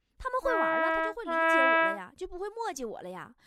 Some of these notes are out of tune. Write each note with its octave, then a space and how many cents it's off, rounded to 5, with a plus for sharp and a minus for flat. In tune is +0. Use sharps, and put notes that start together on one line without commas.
E4 -35
E4 -15